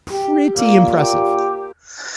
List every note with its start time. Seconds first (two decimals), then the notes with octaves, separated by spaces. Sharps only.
0.10 G4
0.56 A#2 A#3
0.96 G4